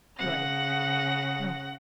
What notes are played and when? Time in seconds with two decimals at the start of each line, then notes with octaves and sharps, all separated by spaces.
0.17 C#3 F#5 A#6